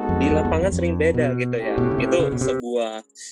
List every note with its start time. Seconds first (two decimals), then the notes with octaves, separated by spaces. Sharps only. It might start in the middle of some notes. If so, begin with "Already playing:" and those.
Already playing: G#3 B3 D#4 F#4 A4
0.09 F2
0.31 E2
0.45 E2
0.52 F2
0.63 E2
0.72 F2
1.14 B2
1.56 A3 C#4 E4 G4
1.78 B2
1.91 C#3
1.98 C3
2.19 C#3
2.32 B2
2.41 C3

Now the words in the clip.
di lapangan sering beda gitu ya. Itu sebuah